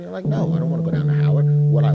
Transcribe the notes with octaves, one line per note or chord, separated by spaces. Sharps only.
D3
E3
D3